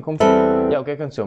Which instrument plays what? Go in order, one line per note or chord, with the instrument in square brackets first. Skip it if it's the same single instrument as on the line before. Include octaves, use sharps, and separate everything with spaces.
[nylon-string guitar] E2 G3 C4 A4 B4 E5